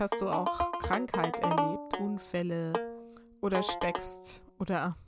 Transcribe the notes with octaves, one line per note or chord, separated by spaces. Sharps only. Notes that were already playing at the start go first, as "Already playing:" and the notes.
A#3
D4
F4
F4
F4
A#3
F#3
A#3
B3
A#3
D4
D#4
D4
F#3
A#3
G#3
F3
F3
F#3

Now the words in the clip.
hast du auch Krankheit erlebt, Unfälle oder steckst oder